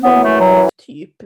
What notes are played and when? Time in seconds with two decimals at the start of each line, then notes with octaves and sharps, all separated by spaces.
0.03 F#2 E3 B3
0.22 A3
0.40 F#3